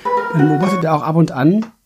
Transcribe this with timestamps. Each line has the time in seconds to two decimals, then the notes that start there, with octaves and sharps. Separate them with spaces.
0.05 B4
0.17 A#4
0.39 F#4
0.62 C#5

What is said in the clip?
Man beobachtet ja auch ab und an,